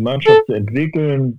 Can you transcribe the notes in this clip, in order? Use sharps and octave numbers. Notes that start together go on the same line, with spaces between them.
A4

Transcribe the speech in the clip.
Mannschaft zu entwickeln,